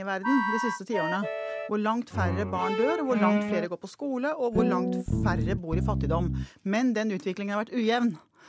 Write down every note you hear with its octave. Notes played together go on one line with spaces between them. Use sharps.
A#5 B5 C#6 G6
D#5 A#5
A4 D5 E5
F#2
A4
G#3
F#3 B3
D#1 A2
C2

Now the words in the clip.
i verden de siste tiårene. Hvor langt færre barn dør, og hvor langt flere går på skole, og hvor langt færre bor i fattigdom. Men den utviklingen har vært ujevn.